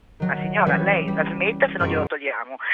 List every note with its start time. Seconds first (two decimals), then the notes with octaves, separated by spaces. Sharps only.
0.20 D#3 F#3
0.66 E3 G3 C#4 B4 C#5 E5
1.08 G3
1.79 E1 F#2 C4 C#6 D7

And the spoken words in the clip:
Ma signora, lei la smetta se non glielo togliamo.